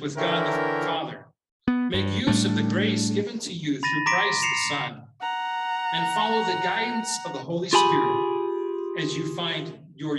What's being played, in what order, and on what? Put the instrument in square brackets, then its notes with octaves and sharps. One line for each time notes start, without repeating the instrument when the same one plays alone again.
[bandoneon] D3 E3 [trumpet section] A#4 [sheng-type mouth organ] C#5 E5 G5
[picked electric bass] B3
G2
A2 G3 A3 D4
[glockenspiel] B5 A6 A#6 D#7
A#5 C6 D6 A#6 B6 D7
C7 C#7 E7 F7
[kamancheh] F#5 A#5
[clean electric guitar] F4 G4 G#4 G#5 B5